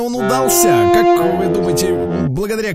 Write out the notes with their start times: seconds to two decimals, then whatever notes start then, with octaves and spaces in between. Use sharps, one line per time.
0.15 C3
0.44 F4
1.18 E3
1.32 F2
2.07 E2